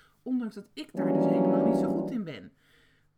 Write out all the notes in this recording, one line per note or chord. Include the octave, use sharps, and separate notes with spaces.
E3 F#3 G3 A#3 C#4 D4